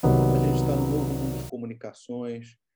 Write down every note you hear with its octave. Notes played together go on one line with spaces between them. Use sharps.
C2 C3 D#3 F#3 B3